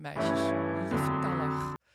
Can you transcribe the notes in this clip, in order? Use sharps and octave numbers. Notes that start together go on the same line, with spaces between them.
G2 E3 A3 C#4 E4
F2 D3 F#3